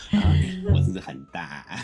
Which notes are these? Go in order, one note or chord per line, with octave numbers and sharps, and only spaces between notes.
G#3
F2 D3 F#3
F#2 C#3